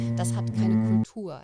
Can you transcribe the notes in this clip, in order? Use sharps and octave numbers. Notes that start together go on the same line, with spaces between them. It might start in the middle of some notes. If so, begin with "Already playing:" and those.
Already playing: A#2
A2